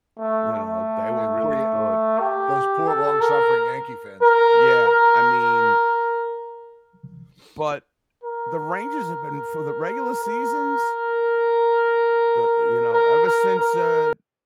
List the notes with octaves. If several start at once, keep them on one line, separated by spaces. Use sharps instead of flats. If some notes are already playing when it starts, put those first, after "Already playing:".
A3
A3
G4
A4
A#4
A#4
A#4
A#4
A#4
A#4
A#4
A#4